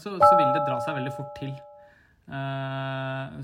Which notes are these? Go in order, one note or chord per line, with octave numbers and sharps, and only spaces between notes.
D5 G#5 E6